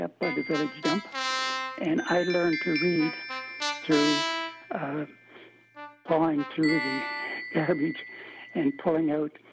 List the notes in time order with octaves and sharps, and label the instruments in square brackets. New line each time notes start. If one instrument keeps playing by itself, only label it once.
[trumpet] B3 [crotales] C7
[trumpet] C4
E4
C4
[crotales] G6
A6
D7
C7
D7
[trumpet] B3 [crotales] D7
[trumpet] C4
D4
E4
D4
B3
C4
[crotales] B6
[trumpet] D4 [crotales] C7